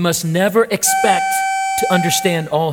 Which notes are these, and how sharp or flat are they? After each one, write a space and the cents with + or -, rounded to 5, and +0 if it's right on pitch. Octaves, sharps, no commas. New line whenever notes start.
G5 -30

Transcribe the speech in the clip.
must never expect to understand all